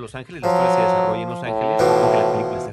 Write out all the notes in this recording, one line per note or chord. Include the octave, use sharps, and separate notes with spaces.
F3 F#3
A2
B2 E3 F3